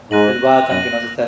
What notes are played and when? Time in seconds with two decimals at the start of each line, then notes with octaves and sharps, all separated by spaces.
0.11 G#2 F#6 A#6 D#7 F#7
0.70 F#2 F#6 A#6 D#7 F#7